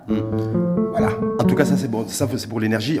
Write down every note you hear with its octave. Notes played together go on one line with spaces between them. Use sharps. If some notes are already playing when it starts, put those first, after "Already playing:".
A2
A2
F3
A3
A3
A3
F#3